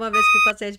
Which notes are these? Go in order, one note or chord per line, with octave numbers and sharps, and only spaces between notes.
D#6